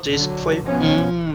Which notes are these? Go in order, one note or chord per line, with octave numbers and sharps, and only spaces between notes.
D3 F#3
B2 F3 B3 C#4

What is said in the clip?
Disc, que foi um